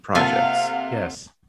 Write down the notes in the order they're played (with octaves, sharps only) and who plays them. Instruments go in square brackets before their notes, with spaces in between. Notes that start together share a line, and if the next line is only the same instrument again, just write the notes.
[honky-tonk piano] C3 A#3 F#5 [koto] F4 A4 G#5 [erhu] F5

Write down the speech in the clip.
projects. yes.